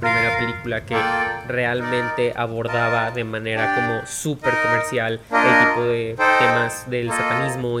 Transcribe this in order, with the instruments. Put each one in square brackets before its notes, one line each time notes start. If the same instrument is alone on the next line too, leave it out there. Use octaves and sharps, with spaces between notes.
[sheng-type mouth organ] F4 A#4 F5
A#3 F4 A4 D5 G5
D#4 A#4 D5
F4 A#4 D#5 A5
D4 G4 D5 G5
D#4 A#4 D#5
A#3 D4 F4 A#4 D#5
D#4 A4 C5 G5
A#3 F4 A4 D#5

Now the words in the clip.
primera película que realmente abordaba de manera como súper comercial el tipo de temas del satanismo